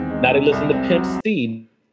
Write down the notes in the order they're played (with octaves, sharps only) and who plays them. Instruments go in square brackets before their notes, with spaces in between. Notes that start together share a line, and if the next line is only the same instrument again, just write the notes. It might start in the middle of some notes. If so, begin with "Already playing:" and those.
Already playing: [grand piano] E2 D#3 G#3 C4
G#3
C3
C2
C4
F#3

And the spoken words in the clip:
Now they listen to Pimp C.